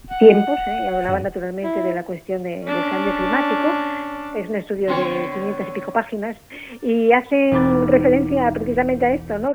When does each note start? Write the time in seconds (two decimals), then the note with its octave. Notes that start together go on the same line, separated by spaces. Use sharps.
0.11 F#5
1.64 E4
2.67 C#4 D4
4.87 D3 B3 C#5
7.51 E1 D#4 B4 D6 A6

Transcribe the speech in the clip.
tiempos. ¿eh? Y hablaba naturalmente de la cuestión del cambio climático, es un estudio de 500 y pico páginas y hacen referencia precisamente a esto, ¿no?